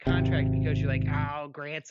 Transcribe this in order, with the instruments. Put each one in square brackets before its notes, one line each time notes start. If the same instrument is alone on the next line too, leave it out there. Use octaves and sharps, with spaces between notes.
[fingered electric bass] G#1 C3